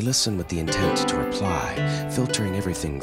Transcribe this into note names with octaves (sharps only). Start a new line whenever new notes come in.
G3 D4 C5
G3 B3 C4 A4
C#5 E5
D3 E5
B4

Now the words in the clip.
listen with the intent to reply, filtering everything